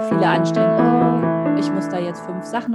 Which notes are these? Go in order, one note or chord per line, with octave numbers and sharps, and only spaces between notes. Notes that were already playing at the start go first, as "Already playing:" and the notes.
Already playing: A3
E3
E3
A3
E3
E3
E3
D4